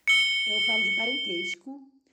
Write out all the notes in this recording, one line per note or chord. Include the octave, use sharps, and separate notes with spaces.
C#7 G7